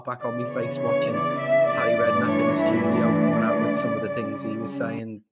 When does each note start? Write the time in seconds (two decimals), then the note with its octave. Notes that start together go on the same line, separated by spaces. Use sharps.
0.20 C#3 E3 B3 D4 D5
0.51 C#5
0.80 C#5
1.11 D5
1.40 E5
1.70 D5
2.00 G2 E3 A3 D4 D5
2.31 C#5
2.59 E4
2.90 D5
3.80 C#3 G3 C#4